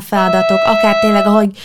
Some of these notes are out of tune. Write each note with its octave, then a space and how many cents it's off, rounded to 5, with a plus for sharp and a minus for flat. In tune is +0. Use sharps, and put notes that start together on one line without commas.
E5 -5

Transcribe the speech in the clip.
feladatok, akár tényleg, ahogy